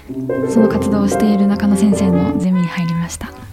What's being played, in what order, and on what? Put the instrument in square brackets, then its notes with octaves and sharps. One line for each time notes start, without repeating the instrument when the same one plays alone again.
[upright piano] C3
C3 C5
A4
G3
G4 C5
F2
D3
G3 C5 F5
G3
F2
G3
F2 A4 D5
D3